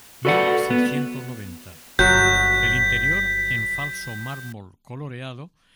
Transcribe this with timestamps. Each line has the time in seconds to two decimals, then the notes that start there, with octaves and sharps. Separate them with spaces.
0.25 F#4 A4 B4 D5 D#5 F#5
0.70 B3
1.99 G1 F#3 F#4 G6 B6